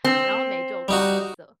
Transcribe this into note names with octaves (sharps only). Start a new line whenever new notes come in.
C4
G3 D#4 F#4